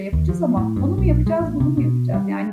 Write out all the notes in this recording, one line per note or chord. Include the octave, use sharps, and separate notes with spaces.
D#2
F3
A2
G2
B1
G#3
A1
C3
B2
G3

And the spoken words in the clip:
yapacağız ama onu mu yapacağız bunu mu yapacağız? Yani